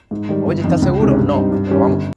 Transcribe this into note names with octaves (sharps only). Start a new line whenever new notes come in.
G#2
D#3 G3
G1
F2 D#3
C#2
C3 D#3 G#3 C#4
G2
G3 C4 D#4
G2
D#3 G3 C#4 G4
G1